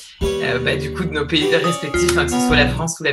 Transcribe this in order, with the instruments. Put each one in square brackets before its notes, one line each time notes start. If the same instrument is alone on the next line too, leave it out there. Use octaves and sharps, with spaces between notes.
[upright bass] D#2 A#3 [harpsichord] G3 B4 C#5
[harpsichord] F#3 G4 B4
[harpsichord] C#4 D5 [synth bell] D#6
[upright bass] D#2 B3 [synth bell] F4
[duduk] B3 [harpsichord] C#4 A#4
[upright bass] B1 [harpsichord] E2 D3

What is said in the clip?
euh, bah, du coup, de nos pays respectifs, que ce soit la France ou la